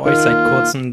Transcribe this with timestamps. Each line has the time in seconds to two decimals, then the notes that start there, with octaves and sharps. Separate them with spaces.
0.05 D#3 F4
0.25 A#3
0.45 A#3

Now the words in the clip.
euch seit kurzem